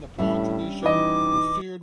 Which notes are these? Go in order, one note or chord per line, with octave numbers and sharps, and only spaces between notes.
A2 G3 C#4 D4 E5
E3 D#4 D#5 D6